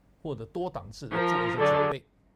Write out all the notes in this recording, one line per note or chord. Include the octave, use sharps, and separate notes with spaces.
F3 A#4 A#5
D3 F#3 G#4 A4 D5